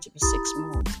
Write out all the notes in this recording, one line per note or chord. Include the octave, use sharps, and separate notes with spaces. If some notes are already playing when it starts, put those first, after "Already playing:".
E4 G4 A#5 B5 D#6 A6